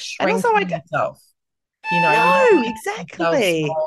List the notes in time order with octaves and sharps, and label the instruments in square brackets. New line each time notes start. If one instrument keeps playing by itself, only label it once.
[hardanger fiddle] A5